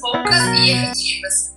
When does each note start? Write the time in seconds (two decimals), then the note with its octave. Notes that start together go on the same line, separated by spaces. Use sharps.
0.14 B3 E4
0.25 G#4
0.30 B2
0.40 B4
0.44 F#3 A#4
0.58 B2
0.73 B3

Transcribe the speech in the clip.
poucas e efetivas.